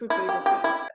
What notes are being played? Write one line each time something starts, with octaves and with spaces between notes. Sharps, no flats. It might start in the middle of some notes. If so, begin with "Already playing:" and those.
E4
G4
G4
E4